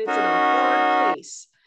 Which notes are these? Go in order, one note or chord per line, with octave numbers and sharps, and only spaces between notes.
C#4 D#4 F#4 A#4